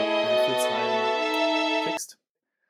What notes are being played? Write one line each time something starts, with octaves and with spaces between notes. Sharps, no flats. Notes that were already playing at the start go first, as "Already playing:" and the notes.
Already playing: A3 E4 G#4 D#5
B3 F#4 A4
E5
D#4 A4